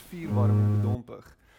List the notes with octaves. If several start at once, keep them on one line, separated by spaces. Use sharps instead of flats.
G#2